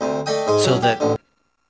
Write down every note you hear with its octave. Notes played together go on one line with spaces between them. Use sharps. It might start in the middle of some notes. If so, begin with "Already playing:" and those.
D2 C3
A3 D5 D#5 G5 D#6
G#2 G#3 D#6
F#3 C#4
G4
A1 D3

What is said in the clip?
so that